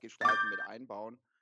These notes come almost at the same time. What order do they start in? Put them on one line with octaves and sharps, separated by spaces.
A6 D6 G6